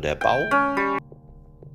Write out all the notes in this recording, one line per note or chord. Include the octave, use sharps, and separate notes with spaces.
G5
C#4
G3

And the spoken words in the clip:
der Baum,